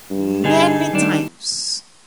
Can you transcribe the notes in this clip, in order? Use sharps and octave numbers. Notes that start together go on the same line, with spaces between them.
G2
D3 D#4 G#4
D#3 G3 D4